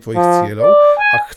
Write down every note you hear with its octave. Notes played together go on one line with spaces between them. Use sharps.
F3
D5
G#5